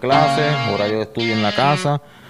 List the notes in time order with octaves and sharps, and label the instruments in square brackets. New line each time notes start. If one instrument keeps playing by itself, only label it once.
[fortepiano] C#3 [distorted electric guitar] A#3
[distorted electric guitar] A#3
G#3
F#3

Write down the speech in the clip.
clase, horario de estudio en la casa,